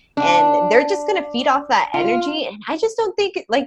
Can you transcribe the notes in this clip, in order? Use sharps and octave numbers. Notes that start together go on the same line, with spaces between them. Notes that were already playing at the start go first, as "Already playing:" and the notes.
D4
F4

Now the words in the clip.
and they're just going to feed off that energy and i just don't think like